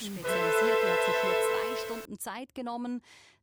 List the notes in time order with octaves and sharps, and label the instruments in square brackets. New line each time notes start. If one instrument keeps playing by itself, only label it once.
[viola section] A4 C5 E5 [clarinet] B4